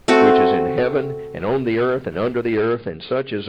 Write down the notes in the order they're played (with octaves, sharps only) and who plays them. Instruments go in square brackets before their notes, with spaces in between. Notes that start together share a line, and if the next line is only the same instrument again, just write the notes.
[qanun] A3 C4 F#4